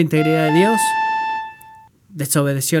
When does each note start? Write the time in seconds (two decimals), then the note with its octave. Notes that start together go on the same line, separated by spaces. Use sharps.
0.17 F5
0.49 A5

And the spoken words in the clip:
integridad de Dios, desobedeció